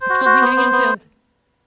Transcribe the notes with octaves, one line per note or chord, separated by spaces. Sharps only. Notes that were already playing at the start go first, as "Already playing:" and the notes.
Already playing: C5
F#4
F#4
B3
B3
B3